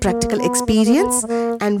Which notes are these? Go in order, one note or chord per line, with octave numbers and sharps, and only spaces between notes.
A#3
B3
A#3
A3
A#3
B3
A3
A#3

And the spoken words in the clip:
practical experience, and